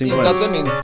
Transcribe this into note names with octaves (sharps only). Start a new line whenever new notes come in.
D#3 A#3 C5
F#3 G4 C#5
C#3 C#4 D4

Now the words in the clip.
exatamente.